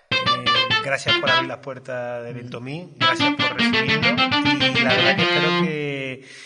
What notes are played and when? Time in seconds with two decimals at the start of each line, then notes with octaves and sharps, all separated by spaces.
0.12 C5
0.27 D5
0.47 D5
0.56 C5
0.71 A4
1.09 F4
1.28 E4
3.02 E4
3.21 D4
3.40 D4
3.59 A#3
3.73 A3
3.88 A3
4.03 A#3
4.18 C4
4.32 D4
4.45 D4
4.61 C4
4.75 A#3
4.89 G3
4.97 F3
5.04 G3
5.18 F3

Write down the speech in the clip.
eh, gracias por abrir las puertas de Ventomí, gracias por recibirnos y la verdad que espero que,